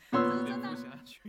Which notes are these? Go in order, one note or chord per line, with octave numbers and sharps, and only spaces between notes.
A#2 B3 C#5 C6 E6